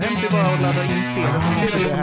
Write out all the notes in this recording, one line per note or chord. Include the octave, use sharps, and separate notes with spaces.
G#3
F#3
E3
D3
C#3
D3
C#3
B2
G#2
A2
G#3
G#3
F#3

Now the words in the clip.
hämtar ju bara och laddar in spelen, sen Ah, så spelar det jag på